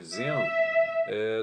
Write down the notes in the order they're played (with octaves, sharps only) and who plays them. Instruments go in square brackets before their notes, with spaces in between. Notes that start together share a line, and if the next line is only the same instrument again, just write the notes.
[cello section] E5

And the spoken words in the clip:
dizendo, é,